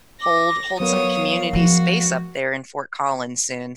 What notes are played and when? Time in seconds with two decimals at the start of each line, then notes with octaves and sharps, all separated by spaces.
0.22 D6 A#6
0.80 F#3 B3 A#4 C#5 F5 D#6
1.53 F3 G#3 F#4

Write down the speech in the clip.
hold hold some community space up there in Fort Collins soon.